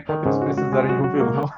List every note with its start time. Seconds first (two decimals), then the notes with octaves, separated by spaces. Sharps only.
0.09 D#3
0.25 G#2 C#3 C#4
0.42 F#4
0.57 G#3 F#4
0.72 G#3
0.89 F#3 F#4
1.04 F#4
1.20 G#3 A#3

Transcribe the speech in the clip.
Enquanto eles precisarem de um vilão.